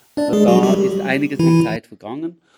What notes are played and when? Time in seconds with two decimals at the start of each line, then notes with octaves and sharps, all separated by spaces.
0.17 D4 D5
0.33 G#3 G#4
0.48 F#3 F#4
0.63 G3 G4
1.39 E3 E4